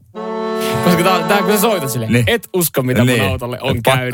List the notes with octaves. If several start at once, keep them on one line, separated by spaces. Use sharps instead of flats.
F#3 A3